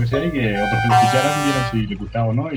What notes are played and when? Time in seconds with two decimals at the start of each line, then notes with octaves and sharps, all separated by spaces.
0.13 G#4 D#5
0.54 F#5 G5
0.89 G3 F#5 A#5 C6